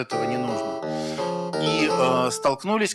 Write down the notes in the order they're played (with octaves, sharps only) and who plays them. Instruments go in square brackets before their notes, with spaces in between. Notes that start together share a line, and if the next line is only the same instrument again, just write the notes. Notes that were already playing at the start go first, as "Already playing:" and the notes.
[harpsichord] D2 G4
C#3 E3
D#2
C#3 F3
D#2 A#4
A4
G#4
C#3 F3 A4